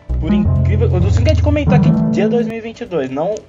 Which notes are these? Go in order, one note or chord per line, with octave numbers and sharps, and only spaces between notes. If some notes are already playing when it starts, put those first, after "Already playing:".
B1
G#3
F2 C3
E2 G#2
D3 D#3 G3
E3 A3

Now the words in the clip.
Por incrível. O filmes que a gente comentou aqui de 2022, não